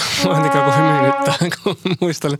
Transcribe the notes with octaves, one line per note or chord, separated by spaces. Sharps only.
C#4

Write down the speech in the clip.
tiedä, kun hymyilyttää, kun muistelen.